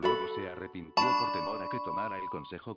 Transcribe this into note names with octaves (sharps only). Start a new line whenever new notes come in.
F#4 A4 B5
D4 A5 B5 C#6